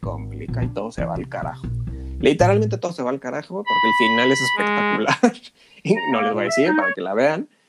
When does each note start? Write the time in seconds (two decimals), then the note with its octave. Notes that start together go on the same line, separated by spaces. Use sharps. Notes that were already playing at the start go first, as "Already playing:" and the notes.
0.03 G#1
0.48 A#1
0.62 D4
0.98 E3
1.15 C3
1.42 C3
1.64 A#1
1.87 C2
2.20 A#3
2.40 A2
3.66 B5
4.56 G#3
5.95 A#5
6.12 A#3
6.32 A#2
6.46 E5
6.66 D#4
6.80 C#5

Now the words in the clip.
complica y todo se va al carajo. Literalmente todo se va al carajo porque el final es espectacular. no les voy a decir para que la vean,